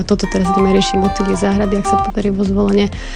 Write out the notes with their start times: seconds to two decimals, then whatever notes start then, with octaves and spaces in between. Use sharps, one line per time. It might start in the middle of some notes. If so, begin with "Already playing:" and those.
0.24 A#4
0.44 G4
0.59 C6
0.76 G5
1.04 D5
1.19 A#4
1.33 E4
1.64 D#5
1.85 G4